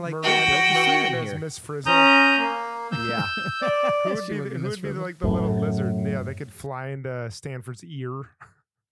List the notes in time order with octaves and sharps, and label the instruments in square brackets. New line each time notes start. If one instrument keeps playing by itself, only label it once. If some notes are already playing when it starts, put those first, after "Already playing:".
[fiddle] F#4 G5
[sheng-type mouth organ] C#4 A#5 D#6 G6
A#3
E6 G6
D5
[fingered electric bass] F#2 A2